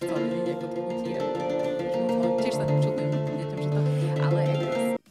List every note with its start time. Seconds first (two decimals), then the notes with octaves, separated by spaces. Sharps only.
0.01 F3 F4
0.09 E4
0.16 A#3 F4
0.31 F3
0.46 F3
0.61 F3
0.76 F3
0.90 A#3
1.05 F3
1.14 G4
1.20 D4 A4
1.35 F3 D5
1.50 D4
1.59 D5
1.64 D4
1.79 F3
1.94 A#3
2.09 A#3
2.23 F3
2.38 A3 F5
2.53 D3
2.68 D3
2.83 D3
2.98 D3
3.12 A3
3.27 D3
3.42 A3
3.57 D3
3.72 D3
3.86 C4
4.01 F3
4.16 D3 E5
4.31 F3
4.46 C4 G5
4.54 F5
4.60 F3 E5
4.72 A#3 F5